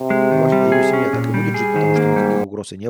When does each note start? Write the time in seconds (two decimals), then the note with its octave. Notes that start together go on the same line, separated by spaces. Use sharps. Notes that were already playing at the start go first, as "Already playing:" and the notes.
Already playing: C3
0.10 G#3
0.31 D#3
0.52 G3
0.72 G#4
0.93 C#4
1.13 A#2
1.34 G3
1.54 G#4
1.75 G#2 D#3
1.96 A#3
2.16 G3